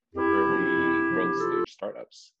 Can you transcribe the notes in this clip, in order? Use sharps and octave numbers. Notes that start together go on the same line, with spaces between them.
F2 E4 G4
C3 F3 B3 D4
F2
C3 F3 B3 D4
F4 A4